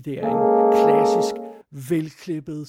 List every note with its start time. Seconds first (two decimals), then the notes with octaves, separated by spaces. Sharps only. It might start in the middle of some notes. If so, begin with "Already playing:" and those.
0.22 G#3 A#3 C#4 G#4 A4